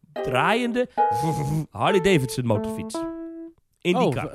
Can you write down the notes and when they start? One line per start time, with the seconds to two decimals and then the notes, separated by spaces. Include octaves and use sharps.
0.16 G4 C5 D#5
0.97 A#4 B4 D#5 G#5
1.89 A4
2.55 A3
2.95 E4